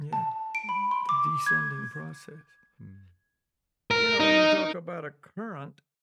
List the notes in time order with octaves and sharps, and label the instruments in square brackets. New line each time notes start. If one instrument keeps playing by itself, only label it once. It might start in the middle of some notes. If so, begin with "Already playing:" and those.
[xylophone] A5
D7
B5
C6
D6
G#6
[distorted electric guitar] A#4
D#4